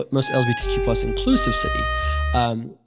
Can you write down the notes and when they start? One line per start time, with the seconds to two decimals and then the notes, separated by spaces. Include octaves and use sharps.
0.22 G#5
0.62 F#1 G4
1.33 D#5
1.67 B1
2.02 D2